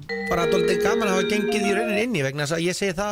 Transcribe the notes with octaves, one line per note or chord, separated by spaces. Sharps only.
G3 A#4
A#3 F4 G#4
A#4
G3 G#4
G4
A#3 F4 G#4
G4
A#3 G#4
F5
F4 F5
D#5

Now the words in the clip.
bara dálítið gaman að hafa gengið í raunin inni vegna þess að ég segi það